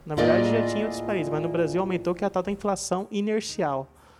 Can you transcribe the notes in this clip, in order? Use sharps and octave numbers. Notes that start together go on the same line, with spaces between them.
A2 A#3 F4 G#4 D5 D#5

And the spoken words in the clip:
Na verdade já tinha outros países, mas no Brasil aumentou que é a tal da inflação inercial.